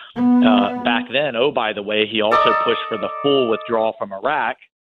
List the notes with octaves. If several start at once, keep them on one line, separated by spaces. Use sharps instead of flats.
B3
A4 D5 D#5 A#5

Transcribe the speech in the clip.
uh, back then. Oh, by the way, he also pushed for the full withdrawal from Iraq,